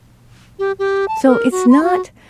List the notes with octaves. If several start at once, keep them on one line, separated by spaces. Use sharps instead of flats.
G4
G4
A5
A#4
F#4
C6
F#4